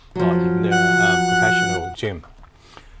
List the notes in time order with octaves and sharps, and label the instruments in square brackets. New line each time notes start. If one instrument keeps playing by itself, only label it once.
[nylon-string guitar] F3 F#3
[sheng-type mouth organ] F#5 F#6